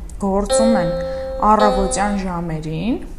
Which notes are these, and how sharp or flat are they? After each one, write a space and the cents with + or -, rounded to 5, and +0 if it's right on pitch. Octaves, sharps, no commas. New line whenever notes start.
C4 +20
C4 -30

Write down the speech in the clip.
գործում են առավոտյան ժամերին,